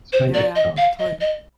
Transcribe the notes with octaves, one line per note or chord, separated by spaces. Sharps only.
C5
D5
D#5
F5
D#5
D#5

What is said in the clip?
Das ist kein ja, ja, toll.